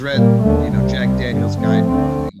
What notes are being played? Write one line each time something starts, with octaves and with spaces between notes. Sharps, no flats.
A#2 G3 A#3
D#2 D3 A3
C2 C3 G3
C2 C3 G3
G2 D3 G3
A2 F3 A3 C4
D2 D3 A3 C4